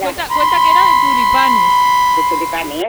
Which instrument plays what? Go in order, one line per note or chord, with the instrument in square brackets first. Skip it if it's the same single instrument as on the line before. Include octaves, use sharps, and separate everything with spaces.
[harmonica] B5 C6